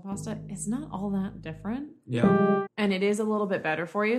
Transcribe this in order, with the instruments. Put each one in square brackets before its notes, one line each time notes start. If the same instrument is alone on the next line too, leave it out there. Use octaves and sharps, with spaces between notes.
[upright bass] G#1
[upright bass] C#3 F3 [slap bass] G3 G#3 [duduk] G4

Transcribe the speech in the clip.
pasta, it's not all that different. yeah. And it is a little bit better for you.